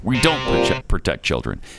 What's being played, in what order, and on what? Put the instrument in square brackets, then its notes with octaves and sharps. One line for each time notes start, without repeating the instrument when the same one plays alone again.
[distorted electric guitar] C3
[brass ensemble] A#2 G3 C4 F4 A#4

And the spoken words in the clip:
We don't protect protect children.